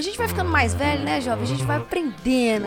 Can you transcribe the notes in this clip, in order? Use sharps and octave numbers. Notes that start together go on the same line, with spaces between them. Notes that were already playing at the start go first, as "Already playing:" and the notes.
F2
F2
G#2
F2
G#2
C3
C3
A#2